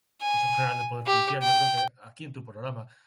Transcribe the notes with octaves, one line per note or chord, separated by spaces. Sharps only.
G#5
G4
G5